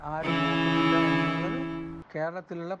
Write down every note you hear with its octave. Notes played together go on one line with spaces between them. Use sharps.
C#3 E3 E4